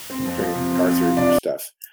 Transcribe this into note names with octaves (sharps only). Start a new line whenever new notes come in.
C4
F2
F3
C3
C4
F2
F4
C3 D4 D5